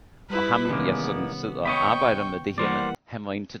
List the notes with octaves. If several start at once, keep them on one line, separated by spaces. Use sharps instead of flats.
G3 E4 B4
E2 C3 D#3 G#3 A#3 B3 C#4
B3 C#5 D#5 G5 B5 C#6
E3 G3 A#3 A#4 C5 D5 F#5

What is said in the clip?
og ham, jeg sådan sidder og arbejder med det her med, han var ind til